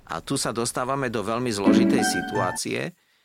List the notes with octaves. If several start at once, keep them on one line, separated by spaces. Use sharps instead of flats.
G3 A3 A#3 C#4 E4
F#5 G6
A#2 A5